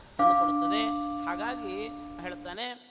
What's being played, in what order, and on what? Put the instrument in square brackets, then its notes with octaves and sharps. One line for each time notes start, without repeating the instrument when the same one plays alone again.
[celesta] D4 F5 D6